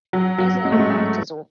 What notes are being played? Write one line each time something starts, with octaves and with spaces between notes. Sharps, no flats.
F#3
F#3
G#3
A3
G#3
G#3